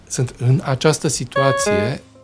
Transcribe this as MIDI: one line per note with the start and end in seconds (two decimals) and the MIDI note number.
1.36 1.63 73
1.66 1.87 56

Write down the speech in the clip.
sunt în această situație